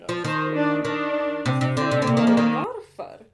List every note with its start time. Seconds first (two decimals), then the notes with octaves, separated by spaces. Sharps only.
0.09 F3
0.24 D#3 C5
0.54 D4
0.85 D#3 D4
1.46 C3
1.61 C3
1.76 D3 C4
1.91 C3
2.02 D3
2.07 C3 A#3
2.17 D#3
2.27 F3
2.37 D#3